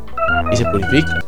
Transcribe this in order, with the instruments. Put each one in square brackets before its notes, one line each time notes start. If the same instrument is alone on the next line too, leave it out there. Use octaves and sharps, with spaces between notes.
[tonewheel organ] E5
[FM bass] E2 [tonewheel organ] F5
[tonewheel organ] D#5
E5
F#5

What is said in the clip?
y se purifica.